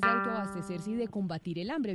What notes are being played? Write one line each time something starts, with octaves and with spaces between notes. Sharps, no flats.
G3